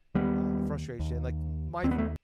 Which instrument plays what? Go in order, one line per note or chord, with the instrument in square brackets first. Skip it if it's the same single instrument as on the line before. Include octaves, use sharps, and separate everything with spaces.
[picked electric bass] D#2 G3 B3
D#2
D#2 C4
B3
A3